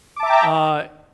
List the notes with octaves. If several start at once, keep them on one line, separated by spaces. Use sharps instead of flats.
E5 G5 A5 A#5 D6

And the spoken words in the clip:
uh,